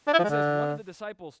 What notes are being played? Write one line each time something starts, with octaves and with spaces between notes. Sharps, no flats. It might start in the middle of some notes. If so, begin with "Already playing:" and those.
D4
E4
F3
G#3
D3